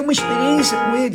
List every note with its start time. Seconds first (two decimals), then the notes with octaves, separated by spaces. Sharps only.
0.18 F3 G#4 A#4
0.58 G#3 B3 G#4 A#4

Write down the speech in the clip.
uma experiência com Ele.